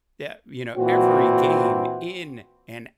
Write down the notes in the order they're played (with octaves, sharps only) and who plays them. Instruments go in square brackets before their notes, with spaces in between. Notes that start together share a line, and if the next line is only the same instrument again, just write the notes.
[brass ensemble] A#2 E3 C4 F#4